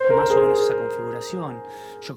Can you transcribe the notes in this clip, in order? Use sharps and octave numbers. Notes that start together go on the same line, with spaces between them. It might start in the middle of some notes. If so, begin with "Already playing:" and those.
Already playing: C5
A#4
G#4